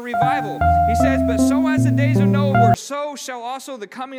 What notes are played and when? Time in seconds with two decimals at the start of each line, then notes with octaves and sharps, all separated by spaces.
0.14 F5
0.22 D3 G5
0.61 E2 F5
1.00 C4 E5
1.39 C4
1.78 A#2
2.16 G3
2.55 A#2 F5